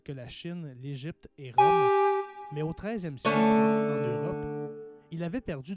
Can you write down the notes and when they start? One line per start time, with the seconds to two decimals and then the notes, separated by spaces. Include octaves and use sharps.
1.58 G4 G#5
3.25 D3 A3 C#4